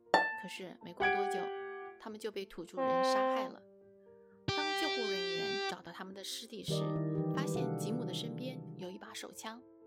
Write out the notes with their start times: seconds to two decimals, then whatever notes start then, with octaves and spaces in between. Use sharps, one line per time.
0.14 A5
1.00 G4 F#5 G#6 D7
2.78 C4
4.49 G4
6.68 D#3 G3 G4 A#4 D5 D#5
6.95 D#3 E4
7.15 E3 G4
7.34 G3 G#3 B4
7.55 C3 D4 F#4 A4 F5 F#5